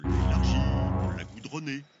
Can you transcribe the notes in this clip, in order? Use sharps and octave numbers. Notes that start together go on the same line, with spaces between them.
C2 F#2 A#2